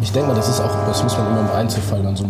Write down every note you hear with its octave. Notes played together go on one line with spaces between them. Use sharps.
A2 C#3 G#3 E4 F4 G4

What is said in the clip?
Ich denke mal, das ist auch, das muss man immer im Einzelfall dann so ein